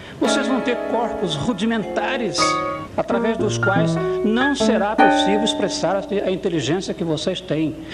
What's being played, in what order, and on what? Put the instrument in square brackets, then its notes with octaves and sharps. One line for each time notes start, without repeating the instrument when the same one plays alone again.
[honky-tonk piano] A3 C#4 D#4 [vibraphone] G#4 D5 E5 [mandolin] F6
[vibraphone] F4 C5 F#5
[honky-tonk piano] D#3 C#5 C#7 [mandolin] D#6
[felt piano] A#3
A#2
F6
E3
F#4
G#6
A3
[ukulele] D4 C#5 D#5 G5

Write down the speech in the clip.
Vocês vão ter corpos rudimentares através dos quais não será possível expressar a inteligência que vocês têm,